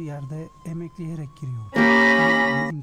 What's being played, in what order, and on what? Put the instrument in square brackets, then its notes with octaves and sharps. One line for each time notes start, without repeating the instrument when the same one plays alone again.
[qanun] A#3 G4 [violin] C#4 B5 [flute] A#6